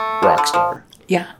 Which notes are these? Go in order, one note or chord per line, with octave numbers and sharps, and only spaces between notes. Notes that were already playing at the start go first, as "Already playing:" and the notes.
Already playing: A3
F3
D3
F3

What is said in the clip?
rock star Yeah.